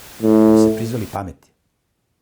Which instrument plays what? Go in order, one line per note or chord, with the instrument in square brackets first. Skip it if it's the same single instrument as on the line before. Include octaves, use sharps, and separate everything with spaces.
[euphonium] A2